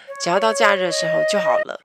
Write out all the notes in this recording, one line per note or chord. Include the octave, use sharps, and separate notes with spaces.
C#5
D#5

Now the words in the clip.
只要到假日的时候就好了。